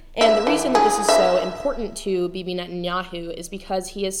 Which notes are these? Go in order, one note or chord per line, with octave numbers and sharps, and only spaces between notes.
E5
E3
G#4
E5